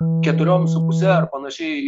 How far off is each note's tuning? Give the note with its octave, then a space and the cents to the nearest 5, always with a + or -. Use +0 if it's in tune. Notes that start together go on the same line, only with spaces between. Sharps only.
E3 -15